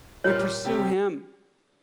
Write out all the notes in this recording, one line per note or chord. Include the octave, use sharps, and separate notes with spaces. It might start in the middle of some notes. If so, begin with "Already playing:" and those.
A#2 G3 A#3 F4 C#5
C3 G3 C4 G4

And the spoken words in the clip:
we pursue Him.